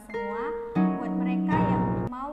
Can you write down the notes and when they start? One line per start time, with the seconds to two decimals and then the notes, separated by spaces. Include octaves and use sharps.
0.10 A#4 C7
0.75 F#3 C#4 D#4 E4
1.51 F1 A#1 A#5